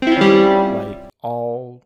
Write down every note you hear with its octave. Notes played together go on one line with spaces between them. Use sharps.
G3 C4 C#4 E4 F4